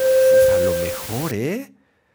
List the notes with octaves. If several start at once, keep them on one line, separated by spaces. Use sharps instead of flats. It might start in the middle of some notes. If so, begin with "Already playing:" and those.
Already playing: C5